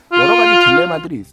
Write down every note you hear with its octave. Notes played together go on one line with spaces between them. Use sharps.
F4